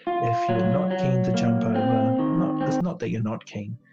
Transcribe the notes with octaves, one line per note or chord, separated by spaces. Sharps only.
F4
F#3
F#3
A#3
C4
D#3
C4